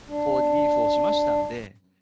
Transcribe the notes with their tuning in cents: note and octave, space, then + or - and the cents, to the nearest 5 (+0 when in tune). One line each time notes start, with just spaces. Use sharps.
D4 +5